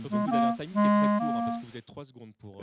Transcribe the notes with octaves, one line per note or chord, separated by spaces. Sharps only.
G#3
C4
A#3
G#3
A#3